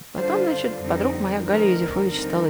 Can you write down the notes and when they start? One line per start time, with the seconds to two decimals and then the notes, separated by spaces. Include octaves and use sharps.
0.17 D3 G3 D4 F4 C5
0.49 C5
0.80 F2 D3 G3 C4 D#4
1.44 F2 D3 A3 C4 D#4 A#4
2.08 D#2 D3 G3 C4 D#4 A#4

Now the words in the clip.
Потом, значит, подруга моя Галя Юзефович стала